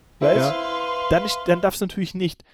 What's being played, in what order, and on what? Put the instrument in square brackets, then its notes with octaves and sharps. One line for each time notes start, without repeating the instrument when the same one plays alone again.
[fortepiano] E4 C5 [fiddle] B4 F5 [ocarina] C6